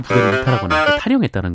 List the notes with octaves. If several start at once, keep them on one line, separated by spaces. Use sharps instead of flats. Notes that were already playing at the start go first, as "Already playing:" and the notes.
G2
C3
G3
D#3
D4